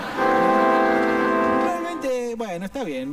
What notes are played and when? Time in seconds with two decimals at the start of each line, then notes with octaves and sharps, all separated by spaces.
0.17 A3 B3 C4 E4 G4 C5